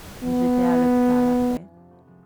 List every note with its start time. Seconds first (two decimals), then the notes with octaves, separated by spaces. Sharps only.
0.23 B3